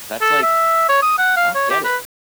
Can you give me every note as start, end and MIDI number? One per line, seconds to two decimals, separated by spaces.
0.22 0.41 69
0.43 0.88 76
0.89 0.99 73
1.02 1.14 87
1.18 1.36 78
1.36 1.49 77
1.55 1.66 73
1.71 1.80 67
1.85 1.96 71